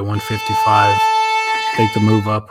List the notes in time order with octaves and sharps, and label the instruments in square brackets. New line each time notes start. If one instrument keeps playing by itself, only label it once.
[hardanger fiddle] A4 A5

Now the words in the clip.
155. I think the move up